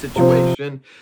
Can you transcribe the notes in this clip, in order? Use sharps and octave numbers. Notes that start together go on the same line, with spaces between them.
C3 F3 C4